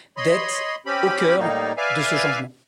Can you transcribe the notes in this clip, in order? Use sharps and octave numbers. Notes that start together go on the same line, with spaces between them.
C#5 D#5 B5 C6
C4 C#4 G4 B5
A2 G3 A#3 D#4
B4 D5 E5 F5 G#5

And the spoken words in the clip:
d'être au cœur de ce changement.